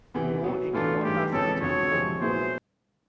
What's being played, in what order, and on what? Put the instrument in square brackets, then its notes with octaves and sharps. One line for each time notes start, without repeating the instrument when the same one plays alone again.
[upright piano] E2 C3 E3
B2 F#3 B3
[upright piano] A2 E3 A3 D4 [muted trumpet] F4
[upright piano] G#2 E3 G3 [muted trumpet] G4
[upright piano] F2 C#3 E3 G#3 C#4 [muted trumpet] A4
[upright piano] F2 D3 F#3 [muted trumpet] C#5
[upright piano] C3 F3 G#3 C4
[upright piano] A#2 F#3 B3 E4 G#4 [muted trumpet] C5